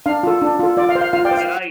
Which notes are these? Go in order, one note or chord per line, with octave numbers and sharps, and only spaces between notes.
D4 F5
F4 A4
D4
F4 A4
F4 D5
F5
C5
F5
F4 F5
D5 G5
C5
F5